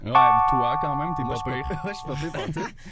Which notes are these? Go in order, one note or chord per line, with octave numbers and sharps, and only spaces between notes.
F#5 A5 C#6 D6